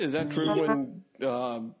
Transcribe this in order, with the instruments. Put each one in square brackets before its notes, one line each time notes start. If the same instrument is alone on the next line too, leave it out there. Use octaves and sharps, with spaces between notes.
[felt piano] D3
[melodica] G#3 [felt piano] G#4
[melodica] A3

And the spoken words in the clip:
is that true when uh,